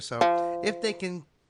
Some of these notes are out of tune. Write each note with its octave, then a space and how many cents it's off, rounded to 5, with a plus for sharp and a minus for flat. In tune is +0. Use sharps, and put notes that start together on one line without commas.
F3 -25